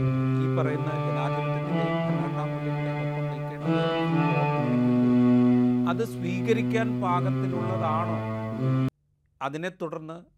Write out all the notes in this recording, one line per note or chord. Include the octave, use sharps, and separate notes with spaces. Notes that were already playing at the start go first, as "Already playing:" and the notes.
Already playing: C3
D3
E3
D3
E3
D3
B2
B2
C3
A2
C3